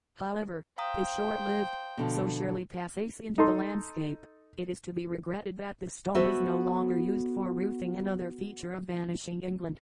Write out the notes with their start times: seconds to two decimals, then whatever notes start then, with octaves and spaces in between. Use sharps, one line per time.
0.78 C5 F5 G5 A#5 D#6
1.97 B2 D3 F3
3.38 D#4 A4 C6
6.15 B3 F#4 A4 C5 E5